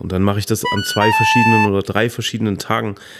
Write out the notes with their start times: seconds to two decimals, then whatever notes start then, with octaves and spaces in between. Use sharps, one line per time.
0.65 B5
0.76 F#6
0.88 F#6
1.00 A#5
1.12 A5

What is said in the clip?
Und dann mache ich das an zwei verschiedenen oder drei verschiedenen Tagen,